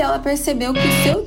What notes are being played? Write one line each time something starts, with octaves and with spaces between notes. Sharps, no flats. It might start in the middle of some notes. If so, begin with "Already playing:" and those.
F#2 C#3 C#5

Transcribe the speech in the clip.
ela percebeu que o seu